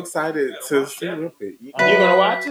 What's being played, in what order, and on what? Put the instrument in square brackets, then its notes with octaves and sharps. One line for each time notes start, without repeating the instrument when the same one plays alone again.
[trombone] F#3 [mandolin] B4 [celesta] E5 B5 [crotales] B6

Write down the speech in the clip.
excited to see that. Whoopi. You- Uh-huh. You're gonna watch it?